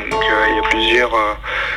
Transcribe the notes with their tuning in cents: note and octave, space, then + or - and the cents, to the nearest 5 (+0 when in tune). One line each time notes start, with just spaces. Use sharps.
A3 +0 F5 +0 C6 +35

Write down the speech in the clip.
Donc, euh, il y a plusieurs euh,